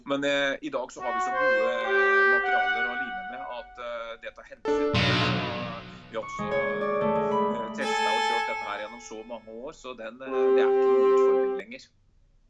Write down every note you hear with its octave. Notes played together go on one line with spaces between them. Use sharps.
F#4
C5
G4
F#5
D4 A4
B2 F#3 F5 C6
C#6
G#3
C#5
D5
A3
G#3
B5
A4 G#5
C4 G4